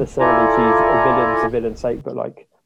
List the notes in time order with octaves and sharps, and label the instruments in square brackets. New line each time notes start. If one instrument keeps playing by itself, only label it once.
[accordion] E4 F4 A4 D5 G#5 A#5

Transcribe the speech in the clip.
necessarily she's a villain for villain's sake, but like